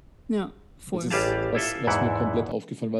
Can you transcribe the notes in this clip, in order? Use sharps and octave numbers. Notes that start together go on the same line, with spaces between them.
A1 G3 G4 G#4 F5 A5
E4 F4 A4 E5
E2 G#2 E3 E4 F#5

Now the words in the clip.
Ja, voll. Das ist was, was mir komplett aufgefallen war.